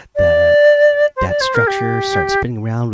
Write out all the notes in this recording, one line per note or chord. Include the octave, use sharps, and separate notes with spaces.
D5
C5
D5
C5
A#4
G4